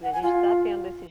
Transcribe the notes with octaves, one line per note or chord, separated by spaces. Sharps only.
F#5
G#5
F4